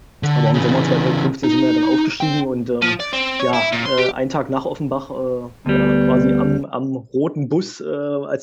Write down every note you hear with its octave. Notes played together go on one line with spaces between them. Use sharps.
D3
C#3 E3
D#4
C5 G5
F3
D5
C4
C#5
E4
A#2
C6
G4
D2 G3 B3